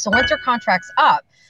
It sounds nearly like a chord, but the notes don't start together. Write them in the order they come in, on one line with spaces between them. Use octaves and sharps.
F#6 C#7 G#6 F#7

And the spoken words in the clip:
So once your contract's up,